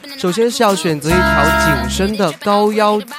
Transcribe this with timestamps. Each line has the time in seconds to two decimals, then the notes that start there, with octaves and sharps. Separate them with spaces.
1.10 C#2 E4 F5 A#5